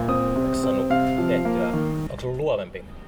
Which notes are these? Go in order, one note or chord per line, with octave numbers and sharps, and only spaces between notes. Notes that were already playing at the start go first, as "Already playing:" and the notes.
Already playing: A#2
C4 D#6
C3
C4
C3 F5
F3
A#3
D#3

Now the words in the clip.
onko saanut tehtyä, onko ollut luovempi